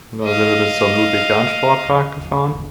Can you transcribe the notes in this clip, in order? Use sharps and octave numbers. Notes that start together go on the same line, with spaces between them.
D#5 F5